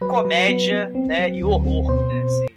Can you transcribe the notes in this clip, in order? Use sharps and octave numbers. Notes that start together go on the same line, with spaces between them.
F#3 B4
F#3
B3
B3
C4
F#3
D2
C4
B2 C5
B2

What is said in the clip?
comédia, né? E horror. né? Assim,